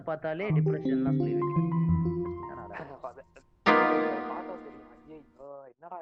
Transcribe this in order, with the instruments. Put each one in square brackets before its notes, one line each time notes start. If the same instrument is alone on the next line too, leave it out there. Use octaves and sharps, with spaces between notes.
[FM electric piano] D#3
G4
C4
D3
F4
C6
E3
B5
F2
F4
C6
A#5
[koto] A#3 B3 D#4 F4 G4 A#4